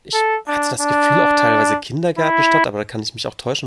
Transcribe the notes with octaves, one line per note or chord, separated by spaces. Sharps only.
A4
D4
D4
E4